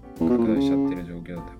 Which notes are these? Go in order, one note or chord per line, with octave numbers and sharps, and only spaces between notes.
E2
B2
A#2
A2
C#3